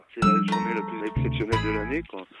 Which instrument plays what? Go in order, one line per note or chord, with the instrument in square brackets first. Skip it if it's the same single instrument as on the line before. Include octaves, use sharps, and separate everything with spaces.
[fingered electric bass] F3 G3 D4 [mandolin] E6
[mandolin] A3 A#5
[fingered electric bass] D2 C3
[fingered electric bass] A1 A2 [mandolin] E4 G#4 B5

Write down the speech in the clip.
C'est la journée la plus exceptionnelle de l'année.